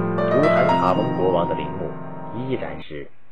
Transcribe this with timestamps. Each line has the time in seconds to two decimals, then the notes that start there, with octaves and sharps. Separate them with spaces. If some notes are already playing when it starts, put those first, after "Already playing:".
Already playing: A2 F3 G3
0.18 A3 D5
0.31 D#5
0.43 F3 E5
0.57 F5
0.69 C3 A#5
0.95 D#3
1.20 F#3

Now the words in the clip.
图坦卡蒙国王的陵墓。依然是